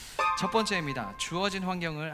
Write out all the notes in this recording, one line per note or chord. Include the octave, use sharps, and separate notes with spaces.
C5 A5 D6 D#6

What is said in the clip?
첫 번째입니다. 주어진 환경을